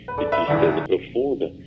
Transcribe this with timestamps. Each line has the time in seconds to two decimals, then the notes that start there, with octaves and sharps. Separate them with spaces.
0.08 B4
0.18 A4 D5
0.32 B4 E5
0.47 E1 E2 E3 D5 F#5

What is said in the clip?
de tristeza profunda